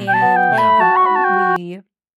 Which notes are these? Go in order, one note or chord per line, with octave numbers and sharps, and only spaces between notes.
G5
A5
B3
G5
A3
B5
F#4 A5
C#6
B5
A5
G5